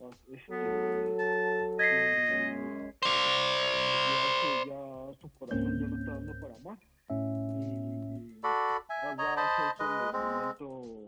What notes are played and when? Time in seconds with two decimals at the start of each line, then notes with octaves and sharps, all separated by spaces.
0.50 F#3 B3 A4
1.19 A5
1.79 D#5 G#6 B6 C7
2.29 F#2 G#3 C#4
3.03 C5 D5
5.51 C#2 G#2 A#3 C4 C#4 G6
7.10 A2 C#4 E5
8.44 F#4 A4 D5 B5
8.90 E5 G#5
9.18 C#5 D#5 A#5
9.37 C5 D#5 A5 B5
9.79 G#3 B4 D#5
10.13 G#3 C4